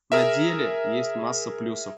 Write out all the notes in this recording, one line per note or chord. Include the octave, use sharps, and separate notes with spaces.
G#4 A#4 E5